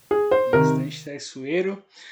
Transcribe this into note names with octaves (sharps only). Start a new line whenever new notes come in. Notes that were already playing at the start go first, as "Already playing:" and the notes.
G#4
C5
C3 D#3 A#4